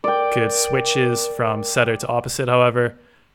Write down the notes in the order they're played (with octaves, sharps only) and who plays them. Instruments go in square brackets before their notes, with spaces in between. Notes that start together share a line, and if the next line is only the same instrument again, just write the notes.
[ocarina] A#4 [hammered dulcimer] D5 G5